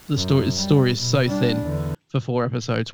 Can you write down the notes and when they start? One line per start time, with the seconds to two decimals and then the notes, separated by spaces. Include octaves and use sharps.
0.15 F#2
0.57 G3
0.98 B2
1.28 G3 D4
1.62 E2 D3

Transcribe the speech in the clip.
The story, the story is so thin for four episodes.